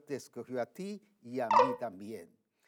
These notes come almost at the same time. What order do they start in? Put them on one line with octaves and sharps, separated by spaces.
A5 D5 A#5 B4